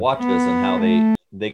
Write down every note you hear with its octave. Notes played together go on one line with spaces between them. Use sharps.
B3
A3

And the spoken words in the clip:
Watches and how they they.